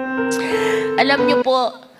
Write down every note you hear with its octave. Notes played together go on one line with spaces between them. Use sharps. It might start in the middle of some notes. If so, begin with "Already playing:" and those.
Already playing: C4
A#4
A4
B3 B4